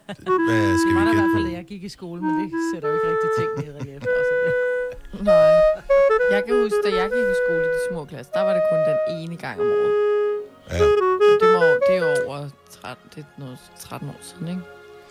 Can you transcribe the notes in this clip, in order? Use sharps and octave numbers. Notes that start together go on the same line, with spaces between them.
F#4
E4
D#4
E4
A4
B4
D#5
C#5
A4
B4
G#4
G#4
G#4
A4
B4
D#5
G#4
G#4
G#4
F#4
G#4
A4
B4
C#5
B4